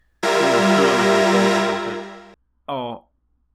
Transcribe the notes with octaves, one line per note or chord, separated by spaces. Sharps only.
G3 F4 A#4 E5 G#6 A#6